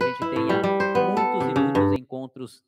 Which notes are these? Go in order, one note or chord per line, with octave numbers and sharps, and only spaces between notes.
B4
E4
A2
G3
G3
C5
B3
A4
C3
C#3
G2